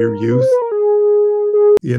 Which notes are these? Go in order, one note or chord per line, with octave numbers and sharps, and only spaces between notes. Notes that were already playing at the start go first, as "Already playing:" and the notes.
Already playing: A#4
B4
C5
B4
A#4
G#4
G#4